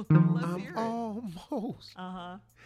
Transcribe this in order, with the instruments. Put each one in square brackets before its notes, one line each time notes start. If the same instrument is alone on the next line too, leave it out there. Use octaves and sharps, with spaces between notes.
[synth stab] D#3 F3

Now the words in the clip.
let's I'm hear it. almost Uh huh.